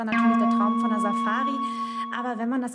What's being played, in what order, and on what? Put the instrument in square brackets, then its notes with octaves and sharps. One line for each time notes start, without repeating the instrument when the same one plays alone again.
[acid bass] A#3 [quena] C#6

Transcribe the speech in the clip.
war natürlich der Traum von der Safari. Aber wenn man das